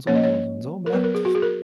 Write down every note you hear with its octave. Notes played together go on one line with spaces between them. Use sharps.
F3 A#3 C#4 C#5
D#5
C#5
A#4
F#3 B3 B4
A#4
G#4
F#4
G#4
A#4